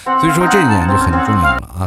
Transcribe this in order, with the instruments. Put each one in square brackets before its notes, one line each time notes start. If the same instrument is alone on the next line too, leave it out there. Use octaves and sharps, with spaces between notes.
[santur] C4 [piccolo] F#5
[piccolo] F5
[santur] D#4
[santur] C#4 [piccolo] F#5
[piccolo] A5
[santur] C4
C#4
[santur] C4 [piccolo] F#5
[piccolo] F5